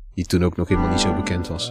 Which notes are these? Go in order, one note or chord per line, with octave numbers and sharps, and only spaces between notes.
A2 G3 B3 D4